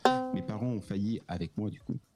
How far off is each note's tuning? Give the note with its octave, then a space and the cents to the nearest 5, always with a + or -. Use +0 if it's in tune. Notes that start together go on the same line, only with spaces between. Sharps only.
C4 -30